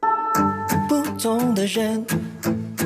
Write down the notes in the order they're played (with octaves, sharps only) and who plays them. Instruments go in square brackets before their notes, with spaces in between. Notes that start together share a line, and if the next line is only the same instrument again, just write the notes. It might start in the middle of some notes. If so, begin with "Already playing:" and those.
[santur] A4